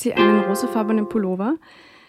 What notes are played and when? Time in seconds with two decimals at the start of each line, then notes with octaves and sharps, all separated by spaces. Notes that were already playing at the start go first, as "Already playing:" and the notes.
0.17 F4 G4 G#4 C5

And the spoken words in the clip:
sie einen rosafarbenen Pullover.